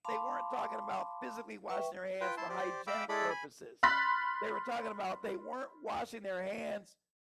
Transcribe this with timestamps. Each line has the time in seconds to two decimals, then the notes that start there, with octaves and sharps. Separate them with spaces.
0.05 F5 A5 B5 C6 D6
1.69 B4 E5 G5 C#6
2.21 F4 B4 G5
2.37 E4 A5 C6
2.49 G4 C5 D5
2.87 E5 F5 G5 B5 D6 E6
3.09 G#3 E4 G#4 A4 D5 B5
3.30 G#5 B5
3.83 B5 C6 F6 F#6 A6 B6